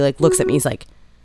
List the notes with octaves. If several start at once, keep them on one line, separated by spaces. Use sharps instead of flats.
F#4
F#4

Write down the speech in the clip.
like looks at me, he's like,